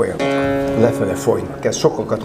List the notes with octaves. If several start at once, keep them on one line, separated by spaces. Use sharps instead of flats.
C#3 D#5 E5